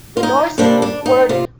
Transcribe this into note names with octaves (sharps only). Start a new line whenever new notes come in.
F4
D#4
C3 G3 A#3 D4
D4
D#4
C3 F4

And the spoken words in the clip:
the Norse word